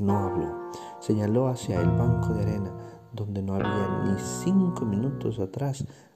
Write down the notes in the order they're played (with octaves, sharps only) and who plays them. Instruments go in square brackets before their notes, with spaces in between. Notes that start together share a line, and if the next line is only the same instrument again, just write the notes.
[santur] F3 G3 A#3
[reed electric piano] D#2 A2 E3 [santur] F4 A#4 E5
[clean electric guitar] B1 F#3